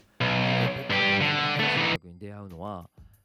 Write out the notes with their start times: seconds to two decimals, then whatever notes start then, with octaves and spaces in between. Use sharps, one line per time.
0.21 B1
0.90 G2 G4
1.21 D3
1.59 A3 B3
1.77 E3 D#4